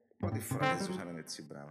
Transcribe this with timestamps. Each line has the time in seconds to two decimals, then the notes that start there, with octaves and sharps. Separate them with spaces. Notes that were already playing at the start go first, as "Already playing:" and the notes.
0.23 G2
0.32 A2
0.51 C3
0.61 D3 C4
0.71 E3
0.80 G3
0.89 F#3